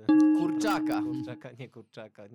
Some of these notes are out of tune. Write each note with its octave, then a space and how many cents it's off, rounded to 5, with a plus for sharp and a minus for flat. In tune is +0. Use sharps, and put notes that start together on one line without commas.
D#4 -15